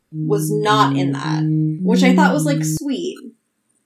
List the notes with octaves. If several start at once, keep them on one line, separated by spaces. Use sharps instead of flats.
D#3
C#3
D#3
F#3
D#3